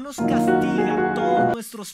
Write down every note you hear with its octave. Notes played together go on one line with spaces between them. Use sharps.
D#3 F#3 A#3 F4
F#4
G#4
F#4
F4
B2 G#3 B3 F#4